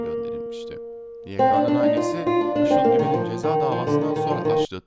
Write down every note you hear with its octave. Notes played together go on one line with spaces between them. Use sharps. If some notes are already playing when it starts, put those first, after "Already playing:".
Already playing: A#3
C4
D4
D4
D#4
F4
D#4
F4
D4
D4
C4
A#3
D#3
F3
D#3
F3
D3
D#3
D#3
F3
D#3